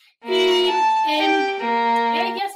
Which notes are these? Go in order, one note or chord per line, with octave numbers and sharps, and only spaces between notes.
A#3 E4
A5
G4 G5
A#3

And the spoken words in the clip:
Y em, ella,